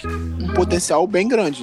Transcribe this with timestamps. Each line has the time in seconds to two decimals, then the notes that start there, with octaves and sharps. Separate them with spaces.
0.04 E2 G#4
0.48 G#3 G4